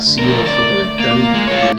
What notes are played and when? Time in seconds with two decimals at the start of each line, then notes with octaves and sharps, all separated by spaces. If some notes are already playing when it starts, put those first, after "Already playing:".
0.19 F2 A#4
0.47 D5
0.99 A#3
1.34 G#3
1.47 F4 C#5